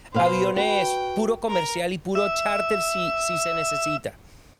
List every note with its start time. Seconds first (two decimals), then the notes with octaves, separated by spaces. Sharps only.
0.14 B2 B3 C5 F5
0.56 F#4 B4 G5
1.49 A#4
2.15 E5 E6